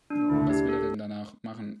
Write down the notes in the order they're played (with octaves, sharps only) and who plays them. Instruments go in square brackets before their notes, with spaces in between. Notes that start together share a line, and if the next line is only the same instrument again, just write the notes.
[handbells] D4
[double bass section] D2 D3 A3 [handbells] E4
[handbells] G4
A4